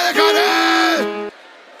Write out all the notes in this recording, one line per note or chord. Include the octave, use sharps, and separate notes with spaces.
G#4
E4
G#3